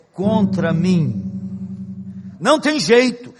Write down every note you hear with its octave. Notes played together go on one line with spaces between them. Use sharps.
G2 B2 F#3 G3